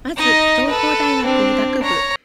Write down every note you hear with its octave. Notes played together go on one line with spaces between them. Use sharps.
D#4 D#5
A4 B4
C4 D4
C#5 A#5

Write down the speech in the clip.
まず東邦大学医学部